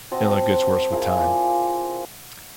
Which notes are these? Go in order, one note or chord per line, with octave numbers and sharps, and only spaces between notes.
C4 F#4 D#5 A5
E4 F4 G#4 A#4
D5